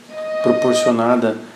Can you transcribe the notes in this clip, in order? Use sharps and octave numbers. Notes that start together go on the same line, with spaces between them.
D#5